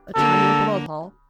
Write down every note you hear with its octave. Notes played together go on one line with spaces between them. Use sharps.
D3 A#3 A4